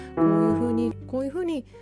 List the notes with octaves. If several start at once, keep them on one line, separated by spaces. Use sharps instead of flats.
E3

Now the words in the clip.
こういうふうにこういうふうに